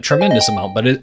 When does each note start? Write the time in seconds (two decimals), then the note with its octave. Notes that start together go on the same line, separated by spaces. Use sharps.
0.11 C5
0.21 G#5
0.31 D#5
0.41 G5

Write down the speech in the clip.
tremendous amount, but it,